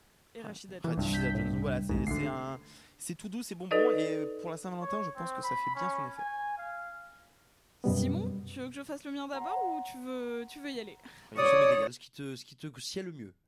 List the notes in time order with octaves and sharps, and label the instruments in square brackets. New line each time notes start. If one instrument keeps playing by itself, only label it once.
[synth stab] E3
[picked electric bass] C2 G2
[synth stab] G6 B6
A2
[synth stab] A#1 D#2 [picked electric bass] G#2
[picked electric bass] D2 D3 [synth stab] C7
[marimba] D#4 A4 B4 D5 D#5
[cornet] C#5
C4
B5
C#4
G#5
F5
[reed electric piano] F#2 B2 G3 B3
[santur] F#5 A#5 C6
[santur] C#4 [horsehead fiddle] C#5 [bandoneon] D5 D#6